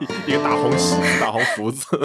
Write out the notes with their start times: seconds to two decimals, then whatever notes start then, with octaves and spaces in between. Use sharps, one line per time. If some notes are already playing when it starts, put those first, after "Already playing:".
Already playing: F2
0.10 A#4
0.30 D3 A3 A4
0.51 C4
0.71 F2 C4
0.92 D4